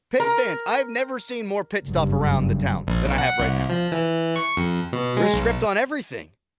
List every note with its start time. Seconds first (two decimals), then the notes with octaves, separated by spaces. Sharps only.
0.20 A#4
1.86 F#1 G2
2.87 A#1
3.05 B1
3.18 F#5
3.39 C2
3.70 F3
3.92 E3
4.36 C#6
4.57 F2
4.93 B2
5.17 G#3
5.33 B1